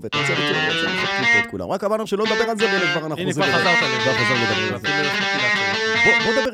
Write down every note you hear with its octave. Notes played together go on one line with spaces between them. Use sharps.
D3
C#3
D3
D#3
E3
F#3
G#3
G3
A#3
A3
G3
F3
G3
A#3
A3
A3
G#3
G3
F#3
G3
G3
G#3
G3
G#3
G3
A3
A#3
A3